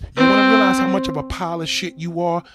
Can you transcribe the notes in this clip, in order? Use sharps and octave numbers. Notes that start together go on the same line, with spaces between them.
C4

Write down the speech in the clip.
You want to realize how much of a pile of shit you are?